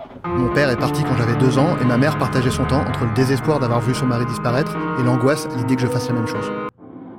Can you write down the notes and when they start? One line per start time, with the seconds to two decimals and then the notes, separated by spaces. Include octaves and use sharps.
0.24 F3
0.51 G#3
0.78 D3
1.05 D2
1.31 D3
1.57 G#3
1.84 G#3
2.10 D2
2.36 G#3
2.63 D2
2.90 D2
3.16 D2
3.42 D#3
3.70 G#3
3.96 G#3
4.22 G#3
4.49 G#3
4.75 D#3
5.03 D#3
5.29 D#3
5.55 C3
5.81 B3
6.09 D#3
6.35 G#3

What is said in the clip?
Mon père est parti quand j'avais deux ans et ma mère partageait son temps entre le désespoir d'avoir vu son mari disparaître et l'angoisse à l'idée que je fasse la même chose.